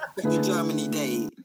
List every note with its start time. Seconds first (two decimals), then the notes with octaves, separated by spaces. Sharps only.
0.23 D3 A3 E4 G#4 B4